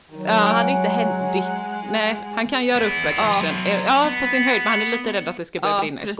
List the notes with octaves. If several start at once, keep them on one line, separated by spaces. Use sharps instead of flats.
D#3 F#3
G#3 F#5 G#5
B3 E4
F#3 C6
B3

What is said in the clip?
Ja. Han är inte händig. Nej, han kan göra uppe kanske, en, ja, på sin höjd, men han är lite rädd att det ska börja Ja, brinna i precis.